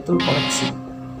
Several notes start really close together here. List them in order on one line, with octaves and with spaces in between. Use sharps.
G#3 G3 F4 C4 C#4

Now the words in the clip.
itu koleksi.